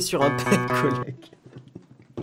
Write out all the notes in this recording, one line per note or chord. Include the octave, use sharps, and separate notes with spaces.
B2
B2
B2